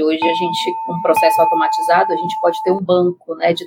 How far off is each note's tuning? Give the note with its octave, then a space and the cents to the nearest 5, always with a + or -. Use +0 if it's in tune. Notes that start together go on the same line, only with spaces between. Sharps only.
A5 +30
A5 -20